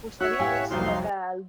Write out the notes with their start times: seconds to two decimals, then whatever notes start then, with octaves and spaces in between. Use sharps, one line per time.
0.21 D#4 F#4 C#5 E5 F#5 F#6
0.39 A2 E4 G4 F5 G5 G#5
0.71 C2 F2 F#3 D#4 F5 C6